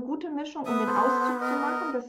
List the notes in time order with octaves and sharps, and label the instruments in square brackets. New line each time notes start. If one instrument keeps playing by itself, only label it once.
[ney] B3 [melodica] E5 D#6
[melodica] A4 C5
A#4 D#5